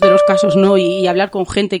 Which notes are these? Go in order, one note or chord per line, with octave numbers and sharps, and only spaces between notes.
D5